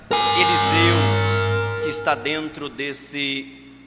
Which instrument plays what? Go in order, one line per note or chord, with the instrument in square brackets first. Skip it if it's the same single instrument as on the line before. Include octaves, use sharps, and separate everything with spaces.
[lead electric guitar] A#4 G#5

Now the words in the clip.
Eliseu, que está dentro desse